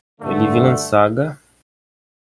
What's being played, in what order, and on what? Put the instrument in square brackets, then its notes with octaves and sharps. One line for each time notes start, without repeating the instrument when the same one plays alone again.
[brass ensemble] G2 D3 A3